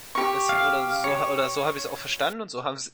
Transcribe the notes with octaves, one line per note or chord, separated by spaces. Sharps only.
G4 C#6
F5
C#5